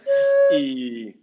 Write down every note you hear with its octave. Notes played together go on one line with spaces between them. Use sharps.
C#5